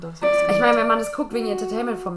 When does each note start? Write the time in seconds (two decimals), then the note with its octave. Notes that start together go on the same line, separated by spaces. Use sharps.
0.22 D5
1.33 F#4